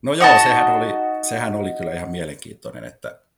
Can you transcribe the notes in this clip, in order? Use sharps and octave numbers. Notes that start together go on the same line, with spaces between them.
D#4 F#4 D#5 A5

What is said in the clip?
No joo, sehän oli, sehän oli kyllä ihan mielenkiintoinen, että,